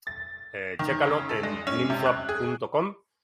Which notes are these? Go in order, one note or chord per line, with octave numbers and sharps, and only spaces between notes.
A6
D#3
C#3
A4
G#3
C#4
C3
F#6
G#4